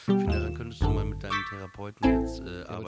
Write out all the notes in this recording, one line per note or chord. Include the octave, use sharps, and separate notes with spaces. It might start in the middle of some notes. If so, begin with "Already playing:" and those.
B2 G3 G4
D#2 F4 E7
G#1 F#2 D3 A4
C#6 D6 E6 G6 A6 B6
A1 C4 E4 A4 G#5